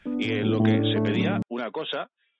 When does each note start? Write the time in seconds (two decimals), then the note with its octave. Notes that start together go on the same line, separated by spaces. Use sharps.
0.06 B3 D4
0.24 A2
0.43 A2
0.60 A2
0.74 C#4
0.78 A3 D4
0.96 A3
1.15 F#3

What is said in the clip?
Y en lo que se pedía una cosa,